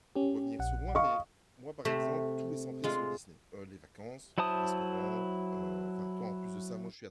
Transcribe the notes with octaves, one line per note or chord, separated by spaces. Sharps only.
C#4 G4
A#1 F#5
D#5 F5 C#6
C3 A3
G#3 F4
F#3 E4 C5 A5 D#6